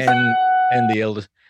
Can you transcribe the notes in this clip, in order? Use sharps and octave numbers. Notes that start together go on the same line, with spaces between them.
F#5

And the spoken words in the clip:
and and the elders